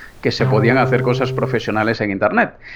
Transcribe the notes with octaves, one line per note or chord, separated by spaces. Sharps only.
C3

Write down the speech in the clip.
que se podían hacer cosas profesionales en Internet.